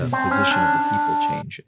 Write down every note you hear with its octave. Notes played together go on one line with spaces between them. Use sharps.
C4
C#4
D4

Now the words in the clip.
the position of the people change.